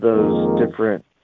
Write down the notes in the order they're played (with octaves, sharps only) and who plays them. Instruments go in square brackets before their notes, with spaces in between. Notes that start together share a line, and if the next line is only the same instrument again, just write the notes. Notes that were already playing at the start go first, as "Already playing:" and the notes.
[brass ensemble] F2 D#3 G#3 A#3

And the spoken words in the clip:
those different